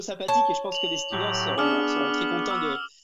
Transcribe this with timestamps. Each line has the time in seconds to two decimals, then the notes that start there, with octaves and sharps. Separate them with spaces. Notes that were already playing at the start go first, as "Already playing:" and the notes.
0.28 C#5 A5
0.72 F7 F#7
1.12 A2 F#3 G4
1.58 B3 D4 G#4 C#6 D6 F6
2.51 E6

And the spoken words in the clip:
sympathique et je pense que les Steelers seront, seront très contents de